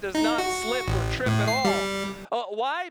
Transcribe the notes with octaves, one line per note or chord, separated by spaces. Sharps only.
D#4
F#4
A1
A2
C7
G3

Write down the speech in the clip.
does not slip or trip at all. Uh, why?